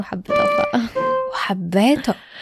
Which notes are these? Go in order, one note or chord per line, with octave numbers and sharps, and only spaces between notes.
D5
C5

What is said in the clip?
وحبته ف... وحبيته